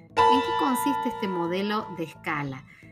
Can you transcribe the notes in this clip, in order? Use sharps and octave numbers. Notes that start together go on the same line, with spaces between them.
A#4 A5 B5